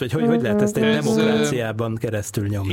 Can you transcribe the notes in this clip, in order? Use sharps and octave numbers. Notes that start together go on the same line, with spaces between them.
A#3
G#3
A3
A3